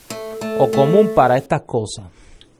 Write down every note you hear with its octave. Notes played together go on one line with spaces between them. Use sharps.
A3
A3
A3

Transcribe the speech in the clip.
o común para estas cosas.